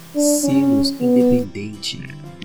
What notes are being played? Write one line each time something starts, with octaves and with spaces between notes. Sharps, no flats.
D4
C#4
B3